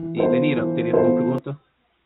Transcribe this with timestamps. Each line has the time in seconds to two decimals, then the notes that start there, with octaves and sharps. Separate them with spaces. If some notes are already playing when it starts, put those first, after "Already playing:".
Already playing: E3
0.17 B3 F4 A4 C5
0.55 E3
0.93 B3 F4 A4 C5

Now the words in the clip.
E Lenira, teria alguma pergunta?